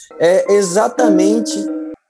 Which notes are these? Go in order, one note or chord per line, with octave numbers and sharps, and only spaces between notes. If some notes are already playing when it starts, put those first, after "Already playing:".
A#4
B4
F#4
F#4
B4
D4 D#4 D#5
A#4
C#5
C#5
B4